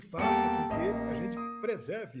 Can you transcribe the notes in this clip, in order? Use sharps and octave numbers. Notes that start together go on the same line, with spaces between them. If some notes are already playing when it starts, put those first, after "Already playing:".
E2 G3 A#3 A4 G5 C#7
A1 A#3 D#5 E5
D#6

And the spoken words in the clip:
faça com que a gente preserve